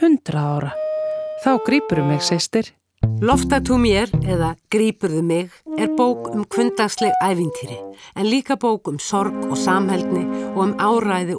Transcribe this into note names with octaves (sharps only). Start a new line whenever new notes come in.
D#5
A4
F3
A2
C#2 F3 C4
E1
E1 B2 D#3
D#4
A#2
G4
F#5
B4
G2
G#3 C4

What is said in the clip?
hundra ára. Þá grýpurum mig, sýstir. Loftatú mér, eða grýpurðu mig, er bók um kvöndagsleg ævintýri, en líka bók um sorg og samhældni og um áræði